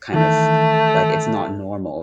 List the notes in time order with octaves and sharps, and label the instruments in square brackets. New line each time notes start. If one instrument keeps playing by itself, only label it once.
[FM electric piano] D#3 E3 [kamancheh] A3